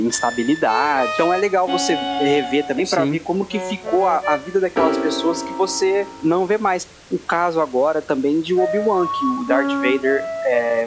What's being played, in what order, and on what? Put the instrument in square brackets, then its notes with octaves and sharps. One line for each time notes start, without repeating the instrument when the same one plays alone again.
[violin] A6
A4
D#5
[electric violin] C#4 F#5
[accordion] F#3
A3
F#3
D5
[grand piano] C4 C#4 E4 G4 A4 A#4
[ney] D#5
C#6
C#4
E5
D5